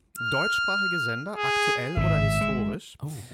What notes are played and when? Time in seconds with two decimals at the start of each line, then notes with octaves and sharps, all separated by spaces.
0.19 F6
1.35 G#4
1.97 G#1 A2 E5
2.41 G#3